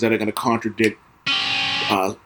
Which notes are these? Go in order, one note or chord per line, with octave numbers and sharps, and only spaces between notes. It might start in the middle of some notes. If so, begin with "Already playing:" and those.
C#4 G4